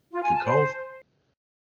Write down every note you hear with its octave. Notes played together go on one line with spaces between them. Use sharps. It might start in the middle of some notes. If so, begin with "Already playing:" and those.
F4
G#5
A5
C5